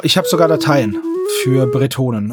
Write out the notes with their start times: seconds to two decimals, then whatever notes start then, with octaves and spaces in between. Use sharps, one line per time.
0.22 B4
0.33 A4
0.44 G#4
0.56 E4
0.68 D#4
0.79 E4
0.91 E4
1.03 E4
1.15 F#4
1.26 G#4
1.44 F#4
1.61 G#4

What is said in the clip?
Ich habe sogar Dateien für Bretonen.